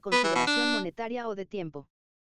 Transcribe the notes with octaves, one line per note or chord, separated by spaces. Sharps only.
B3
E3
B2
D4